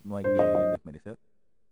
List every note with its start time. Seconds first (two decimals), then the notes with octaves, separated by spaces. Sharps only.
0.24 G2 C5
0.39 D#5
0.54 F#3 D#5